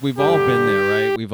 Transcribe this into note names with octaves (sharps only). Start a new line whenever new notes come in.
G2 D3 G3 G4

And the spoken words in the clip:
we've all been there, right? We've